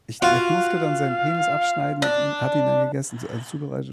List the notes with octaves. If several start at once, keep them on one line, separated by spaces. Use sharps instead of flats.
F4 F#4 F5
D4